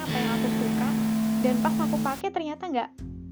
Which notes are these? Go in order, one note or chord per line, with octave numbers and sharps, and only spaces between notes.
D#3 A3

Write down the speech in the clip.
apa yang aku suka. Dan pas aku pakai ternyata nggak